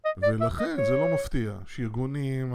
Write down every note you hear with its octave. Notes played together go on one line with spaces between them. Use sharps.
D#5
D5
E5
D#5
C#5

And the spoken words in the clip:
ולכן זה לא מפתיע שארגונים,